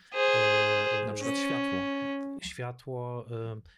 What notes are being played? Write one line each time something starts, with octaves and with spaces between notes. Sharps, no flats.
G#4 C5
C#4